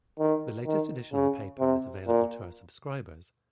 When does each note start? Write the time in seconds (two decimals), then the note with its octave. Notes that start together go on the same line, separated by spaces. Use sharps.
0.19 D#3
0.66 D#3
1.13 C#3
1.60 C3
2.07 A#2